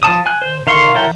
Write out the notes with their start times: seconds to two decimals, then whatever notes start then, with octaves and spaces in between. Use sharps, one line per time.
0.03 F3 C#4 A5 D#6
0.26 G#5 F#6
0.42 C5
0.67 D#3 F5 C6 C#6
0.95 F#3 E4 A4 A#4 G5